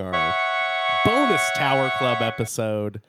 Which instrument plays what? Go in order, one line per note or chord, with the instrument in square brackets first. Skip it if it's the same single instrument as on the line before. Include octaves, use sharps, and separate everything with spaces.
[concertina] C#5 E5 F#5 C#6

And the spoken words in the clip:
our bonus Tower Club episode,